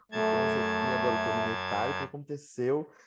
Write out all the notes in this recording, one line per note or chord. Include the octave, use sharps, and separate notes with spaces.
F#2 A3 A5 G#6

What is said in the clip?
no Tom Jobim, agora eu tô no Metallica, o que aconteceu?